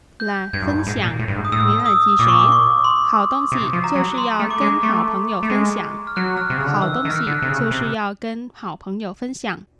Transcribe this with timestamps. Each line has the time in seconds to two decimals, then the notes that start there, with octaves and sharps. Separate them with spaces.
0.20 G6
0.53 G2 G#6
0.62 F#2
0.69 G2
0.87 G#2
1.04 A#2
1.19 A2
1.28 G2
1.36 G#2
1.45 D#6
1.52 A2 E6
1.80 E6
1.86 D#6
2.19 A#2 D6
2.28 C#6
2.39 D6
2.52 C#6
2.84 C6
3.52 C3
3.73 F3
3.84 A#5
3.95 F#3
4.18 C6
4.40 A3
4.51 D6
4.61 G#3
4.83 A3 C#6
5.43 A3
5.50 G#3
6.07 F6
6.16 F#3 F#6
6.37 F6
6.50 C3
6.57 C#3 F6
6.66 D3
6.75 D#3 F6
6.82 E3 E6
7.05 D#3
7.10 F6
7.16 F#6
7.27 D3
7.42 C3
7.49 C#3
7.71 C3